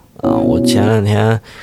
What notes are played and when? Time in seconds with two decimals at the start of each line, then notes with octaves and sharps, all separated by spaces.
0.23 B2 C#4 E4
0.43 B2
0.62 B2